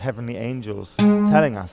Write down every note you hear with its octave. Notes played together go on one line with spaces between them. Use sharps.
G#3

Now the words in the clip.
heavenly angels telling us